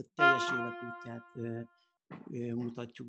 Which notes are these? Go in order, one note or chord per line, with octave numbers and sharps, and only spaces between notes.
F4